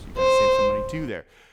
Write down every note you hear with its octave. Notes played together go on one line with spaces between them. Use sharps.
C5